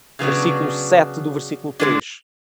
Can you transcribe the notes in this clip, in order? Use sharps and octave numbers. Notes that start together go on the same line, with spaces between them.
C#3 F#3 B3 D4
D3 G#3 D4